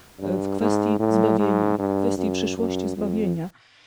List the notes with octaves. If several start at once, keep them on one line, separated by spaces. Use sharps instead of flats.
G2
G#2
A2
G#2
G2
F#2
F#2
F2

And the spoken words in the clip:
e, w kwestii zbawienia, w kwestii przyszłości zbawienia.